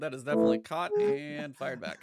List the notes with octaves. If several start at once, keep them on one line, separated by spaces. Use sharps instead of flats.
A3 E4 B4
G#4